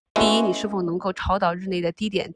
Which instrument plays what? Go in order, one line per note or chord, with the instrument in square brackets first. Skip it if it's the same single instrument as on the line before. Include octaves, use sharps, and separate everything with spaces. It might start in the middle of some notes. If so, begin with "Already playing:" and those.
[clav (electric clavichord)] G#3 A3 B3 C#4 E4 F#4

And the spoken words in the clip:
第一，你是否能够抄到日内的低点？